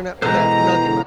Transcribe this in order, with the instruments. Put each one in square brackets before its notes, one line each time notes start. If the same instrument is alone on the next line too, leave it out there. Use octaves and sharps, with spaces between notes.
[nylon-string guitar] B2 E3 [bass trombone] G#3 [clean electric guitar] A4 B4 C5 [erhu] A#5